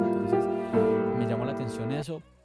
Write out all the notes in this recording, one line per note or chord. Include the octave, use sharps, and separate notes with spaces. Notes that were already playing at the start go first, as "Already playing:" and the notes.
Already playing: A2 G3 A#3 F4
F4
G4
A2 G3 A#3 A4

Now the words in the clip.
Entonces me llamó la atención eso